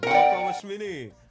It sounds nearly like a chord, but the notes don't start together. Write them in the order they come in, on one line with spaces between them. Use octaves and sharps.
A#4 F#5 G5 D5